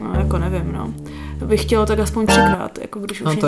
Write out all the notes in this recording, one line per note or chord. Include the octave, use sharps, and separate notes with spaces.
D2
D#2 G3 A#3 A5 F6 G6